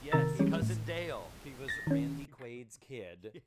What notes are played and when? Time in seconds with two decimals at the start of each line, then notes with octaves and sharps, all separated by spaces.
0.12 C3 D#3 A#4 A#5 E6 A6
0.39 E3 G3 G#3 C#4
0.62 A2
1.68 A6 A#6
1.87 D#3 C#4